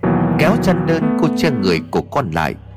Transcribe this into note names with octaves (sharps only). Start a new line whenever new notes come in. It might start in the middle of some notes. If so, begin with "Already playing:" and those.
D#2 B2 E3 F#3 A#3
A3 B3